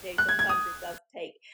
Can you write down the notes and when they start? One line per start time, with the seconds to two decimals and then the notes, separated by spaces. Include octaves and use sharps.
0.18 F#6
0.29 G#6
0.39 G#6
0.49 D#6